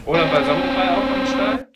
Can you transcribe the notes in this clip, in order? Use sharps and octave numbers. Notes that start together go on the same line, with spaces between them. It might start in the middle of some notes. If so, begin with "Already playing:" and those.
C4 C#4